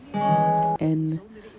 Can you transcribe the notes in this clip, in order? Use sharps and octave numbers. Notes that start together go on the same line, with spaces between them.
G#3
C#4
E3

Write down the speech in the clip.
En